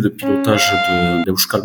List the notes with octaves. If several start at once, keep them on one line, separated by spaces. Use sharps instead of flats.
C#4
F5